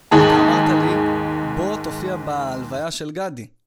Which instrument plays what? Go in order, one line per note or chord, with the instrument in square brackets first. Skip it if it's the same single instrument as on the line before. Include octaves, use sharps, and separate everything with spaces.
[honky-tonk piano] D#2 G#2 G#4 A5